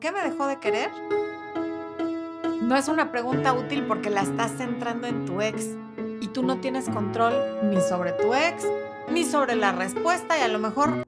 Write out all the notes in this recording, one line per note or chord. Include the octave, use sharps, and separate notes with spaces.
E4
G#4
G#4
E4
E4
E4
E4
D3
B3
C#3
B3
C#3
A3
A3
F#3
A2
C#5
C#5
G#4
G#4
B3
B3
A4
F#4
B2